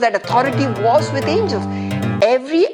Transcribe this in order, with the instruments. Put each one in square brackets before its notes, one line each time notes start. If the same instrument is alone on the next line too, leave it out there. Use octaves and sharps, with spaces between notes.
[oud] F3
C3 E3
E3
A#2 D3
A#2
A2
G2
C3
A#2